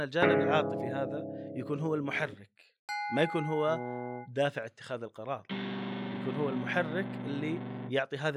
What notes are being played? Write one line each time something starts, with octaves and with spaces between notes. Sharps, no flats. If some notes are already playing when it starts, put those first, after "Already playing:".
G#2 C#3 E3
G#5 F#6 C7
B2
B2 G3